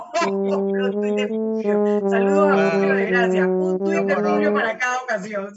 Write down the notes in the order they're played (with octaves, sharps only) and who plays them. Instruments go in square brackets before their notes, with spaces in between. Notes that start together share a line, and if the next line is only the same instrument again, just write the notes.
[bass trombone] G3
G#3
A3
G#3
G3
G3
F#3
G3
G#3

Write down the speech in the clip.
los tweets de Publio. Saludos a Publio de Gracia. Un tweet de Publio para cada ocasión.